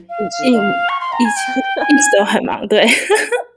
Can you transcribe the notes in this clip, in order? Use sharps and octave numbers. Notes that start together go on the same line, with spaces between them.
F5
F5
F5
C#6
C6
A#5
G#5
G5
G#5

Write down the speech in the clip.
一直都很忙，一直一直都很忙，对，